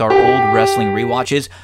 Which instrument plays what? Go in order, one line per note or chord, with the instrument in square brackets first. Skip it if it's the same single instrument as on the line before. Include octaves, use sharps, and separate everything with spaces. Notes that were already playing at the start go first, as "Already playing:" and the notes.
[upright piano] G4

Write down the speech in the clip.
our old wrestling rewatches,